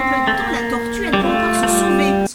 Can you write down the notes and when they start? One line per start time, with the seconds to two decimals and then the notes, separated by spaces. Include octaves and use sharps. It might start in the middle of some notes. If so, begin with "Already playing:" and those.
Already playing: C4
0.27 A3
0.34 A#3
1.13 G3
1.23 A3 F4
1.63 A3
1.67 G3